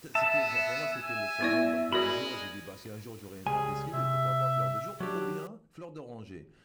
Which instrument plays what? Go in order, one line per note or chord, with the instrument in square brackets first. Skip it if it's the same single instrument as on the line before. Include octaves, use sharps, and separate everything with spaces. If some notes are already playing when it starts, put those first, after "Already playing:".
[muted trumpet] B3 [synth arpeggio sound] E5 [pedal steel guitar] A5
[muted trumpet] G#5
[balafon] B3 E4 D5
[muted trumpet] G#3 [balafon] F#4 A#4 D5 [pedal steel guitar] B5
[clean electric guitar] C#2 G3 G#5 [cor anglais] G#4
[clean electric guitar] C3 [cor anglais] E5
[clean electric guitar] F#3 G4 [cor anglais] D4